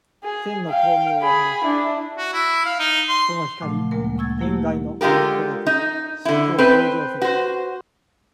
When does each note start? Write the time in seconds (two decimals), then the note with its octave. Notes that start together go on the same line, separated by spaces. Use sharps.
0.24 G#4
0.68 F5 G5
1.22 G#4 B5
1.64 D4 E4
2.18 F#4
2.33 E4
2.66 F5
2.80 D#4
3.09 C6
3.62 A#2 C#3 F3 F#3 A3
3.91 D2 A#2 G#3 A#3 A#4
4.16 D2 A#3 C#6 E6 G#6 A6
4.40 F#3 A3 A#3 E4 G4
5.01 D3 G#3 F4 G4 A#4
5.67 D#4
6.25 D3 E4
6.58 C4 B4
7.22 F#4 C5